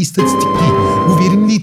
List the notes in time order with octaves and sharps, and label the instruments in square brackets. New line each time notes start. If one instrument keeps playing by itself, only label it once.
[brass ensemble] A1 G2 [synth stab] C4 G#4 [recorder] C6
[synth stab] G#1 E5 [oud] E2 C3 D#3